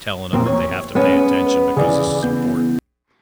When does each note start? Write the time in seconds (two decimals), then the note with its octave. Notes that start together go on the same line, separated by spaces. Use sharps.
0.33 E2 A#2 C4
0.46 C#5
0.95 G#3 B3 C#4
1.47 B4
1.77 C#3 E3 G#4 D5
2.23 B3 G6